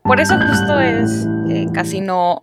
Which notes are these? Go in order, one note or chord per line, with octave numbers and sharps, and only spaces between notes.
G2 A5
G6
A1 F#6
G6
G2 F#6
E3
A2
E3
E3
E3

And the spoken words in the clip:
por eso justo es que casi no,